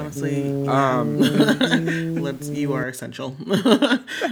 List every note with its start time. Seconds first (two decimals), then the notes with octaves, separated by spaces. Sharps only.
0.16 C#3
0.90 D3
1.65 E3
2.40 D3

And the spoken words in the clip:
honestly, yeah. Um, let's you are essential.